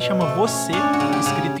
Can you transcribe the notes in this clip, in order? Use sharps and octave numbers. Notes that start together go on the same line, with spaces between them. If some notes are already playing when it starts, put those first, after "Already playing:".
Already playing: B2
A3
C#4
C#4 D4
F#4
C#3
G4
C#3